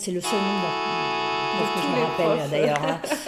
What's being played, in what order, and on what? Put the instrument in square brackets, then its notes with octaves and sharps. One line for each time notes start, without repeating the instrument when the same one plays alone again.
[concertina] E4 F#4 [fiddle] G#4 A4